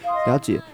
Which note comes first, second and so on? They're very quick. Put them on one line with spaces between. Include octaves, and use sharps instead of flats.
F5 D#6 C6 D#5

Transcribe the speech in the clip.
了解。